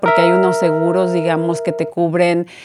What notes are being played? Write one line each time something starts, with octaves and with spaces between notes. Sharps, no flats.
A#4 E5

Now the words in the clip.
Porque hay unos seguros, digamos, que te cubren